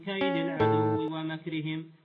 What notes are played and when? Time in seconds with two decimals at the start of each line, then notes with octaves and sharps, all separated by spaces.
0.21 C#4
0.60 A2 A4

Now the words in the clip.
كيد العدو ومكرهم